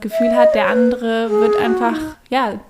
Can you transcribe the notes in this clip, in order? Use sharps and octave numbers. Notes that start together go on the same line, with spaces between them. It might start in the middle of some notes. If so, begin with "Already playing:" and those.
E5
E5
D#5
D#5
C#5
B4
G#4
F#4
E4
D#4